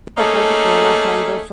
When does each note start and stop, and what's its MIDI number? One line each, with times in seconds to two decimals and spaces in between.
0.18 1.39 57
0.18 1.39 58
0.18 1.39 61
0.18 1.39 63
0.18 1.39 68
0.18 1.39 69